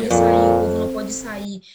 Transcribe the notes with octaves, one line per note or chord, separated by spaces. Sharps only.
F2 A#2